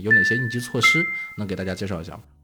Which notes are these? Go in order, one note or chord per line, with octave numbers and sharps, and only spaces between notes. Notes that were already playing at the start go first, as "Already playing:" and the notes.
A6
E6 C7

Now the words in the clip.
有哪些应急措施？能给大家介绍一下吗？